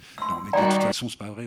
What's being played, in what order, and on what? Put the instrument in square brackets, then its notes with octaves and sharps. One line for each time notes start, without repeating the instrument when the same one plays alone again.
[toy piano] C6 E6
[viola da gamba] D#3 G3 F#4 [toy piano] D5 G5 A#5